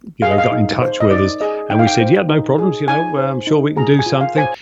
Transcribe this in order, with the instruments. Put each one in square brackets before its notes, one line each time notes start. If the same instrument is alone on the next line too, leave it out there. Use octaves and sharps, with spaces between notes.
[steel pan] G#4 F5
D#5
F5
D#4
C5
D#5
D#4 D5
G#4 D#5
D#4 G5
F5
G5
C5
D#4
G#4
D#4 G#5
C5
D#4
G#4 A#5
G#5
F4
F5
C5 G#5